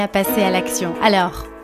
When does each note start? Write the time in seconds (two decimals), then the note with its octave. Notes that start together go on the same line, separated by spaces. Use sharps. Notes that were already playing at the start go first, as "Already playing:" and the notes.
0.24 B3 D#4 A#4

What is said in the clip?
à passer à l'action. Alors,